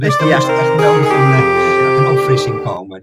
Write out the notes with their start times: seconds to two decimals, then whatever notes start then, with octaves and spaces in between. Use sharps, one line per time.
0.09 D5
0.19 D#3 C5
0.42 C3
0.49 A#4
0.64 D#3
0.79 G#4
0.87 D#3
1.02 G#4
1.10 C3 G4
1.32 F2
1.54 F2
1.76 C3
2.00 D3
2.21 D#2
2.44 D3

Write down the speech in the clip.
Dus er ja. moest echt nodig een, een opfrissing komen.